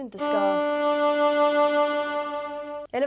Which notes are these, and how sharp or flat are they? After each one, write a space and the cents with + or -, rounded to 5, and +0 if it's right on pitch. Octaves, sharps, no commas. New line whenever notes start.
D4 +5